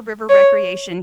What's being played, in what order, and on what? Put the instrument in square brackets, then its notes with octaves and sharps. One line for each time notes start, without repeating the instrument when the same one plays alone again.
[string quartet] C#5